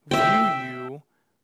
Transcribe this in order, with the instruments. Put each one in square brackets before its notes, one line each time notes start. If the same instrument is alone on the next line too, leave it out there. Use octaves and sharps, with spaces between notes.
[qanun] E5 G5